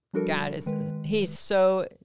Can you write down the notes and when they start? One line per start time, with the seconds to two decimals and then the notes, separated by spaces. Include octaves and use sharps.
0.14 F3 G3 D4 F#4 A4 A#4
0.66 D#3 G#3 B4